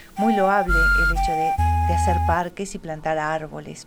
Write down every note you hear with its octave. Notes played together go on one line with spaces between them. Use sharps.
G5
F#1 F6
G5
E2 G#5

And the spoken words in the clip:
muy loable el hecho de, de, hacer parques y plantar árboles.